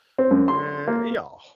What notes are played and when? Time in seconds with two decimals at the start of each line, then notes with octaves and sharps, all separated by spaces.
0.18 C4
0.31 F#2
0.48 C6
0.88 A#3